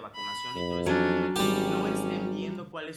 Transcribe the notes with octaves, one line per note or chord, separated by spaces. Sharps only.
B5
F2
F#3 C#4 D4
G#1 G3 C#4 G4